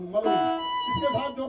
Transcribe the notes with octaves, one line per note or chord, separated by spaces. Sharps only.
E4 F#5
B5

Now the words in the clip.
ملون۔ اس کے ساتھ جو